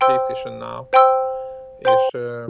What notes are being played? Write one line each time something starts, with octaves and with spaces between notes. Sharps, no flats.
C5 G5 C6 E6
C5 G5 C6 E6
C5 G5 C6